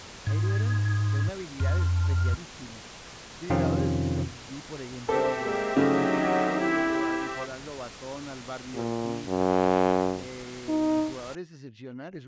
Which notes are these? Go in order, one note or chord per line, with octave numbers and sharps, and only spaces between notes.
G#2
F2
F2 C3 D#3 C4 C#4 F4
C4 D4 G4 A4 A#4 C5 E5
G#3 A#3 G#4
C#3 F#3 A3 D#4 D#5
E4
A#2
F#2
D#4